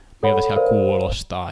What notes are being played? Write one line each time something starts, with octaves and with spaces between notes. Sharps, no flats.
A4 C#5 F#5 B5
A#4 C5 D5 F5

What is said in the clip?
miltä siellä kuulostaa.